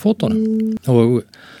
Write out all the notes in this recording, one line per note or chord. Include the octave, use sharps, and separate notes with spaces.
A3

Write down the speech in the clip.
fótónum og